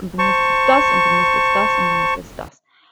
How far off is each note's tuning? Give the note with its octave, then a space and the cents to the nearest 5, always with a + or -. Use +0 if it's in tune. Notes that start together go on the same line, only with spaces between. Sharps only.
C5 +0 A5 +25 C#6 +0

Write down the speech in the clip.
und du musst jetzt das und du musst jetzt das und du musst jetzt das.